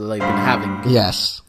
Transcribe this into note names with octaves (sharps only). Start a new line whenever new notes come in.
D2 G2 C5 F5